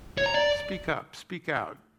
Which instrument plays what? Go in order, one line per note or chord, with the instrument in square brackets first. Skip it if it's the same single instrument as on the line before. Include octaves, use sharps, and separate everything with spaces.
[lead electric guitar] C#5
A#5
D5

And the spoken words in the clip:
speak up, speak out.